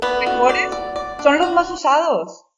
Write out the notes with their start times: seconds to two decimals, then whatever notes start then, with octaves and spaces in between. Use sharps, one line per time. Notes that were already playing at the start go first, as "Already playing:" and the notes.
0.02 B3 D5
0.26 F#4
0.49 D5
0.72 D5
0.96 D5
1.19 D4
1.43 F#4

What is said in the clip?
mejores son los más usados.